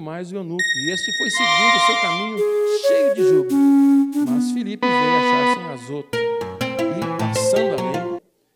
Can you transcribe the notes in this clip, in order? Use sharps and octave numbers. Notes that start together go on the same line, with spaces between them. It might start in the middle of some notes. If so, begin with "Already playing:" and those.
A#6
F5 C6 D6
G#4
C#5
F#4
C#4
D4
B3
B3
A#4
F#2
C4
E4
E3
A2
C5
G4
F#3
F4